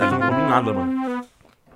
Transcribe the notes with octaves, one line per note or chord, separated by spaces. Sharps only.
C4 F4
F#4
F4
E4
B3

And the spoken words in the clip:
É que eu não viu? comi nada, mano.